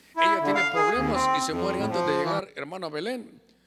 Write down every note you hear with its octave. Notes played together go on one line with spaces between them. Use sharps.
E4
D3
F5
G#4
D#2
C4
F2
A2
F3
E3